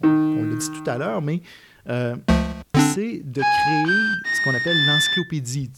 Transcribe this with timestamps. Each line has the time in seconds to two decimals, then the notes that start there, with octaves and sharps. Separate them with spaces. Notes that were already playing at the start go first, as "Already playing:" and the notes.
0.03 D#3
2.28 C#2 F3 A3
2.74 D3 C4 D4
3.40 G#5
3.87 G6
4.26 A#6
4.68 A6